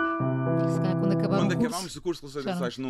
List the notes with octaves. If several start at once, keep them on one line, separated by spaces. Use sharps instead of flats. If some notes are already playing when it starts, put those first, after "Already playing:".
Already playing: E4 D6 F#6
C3
E3
E3
E3
C3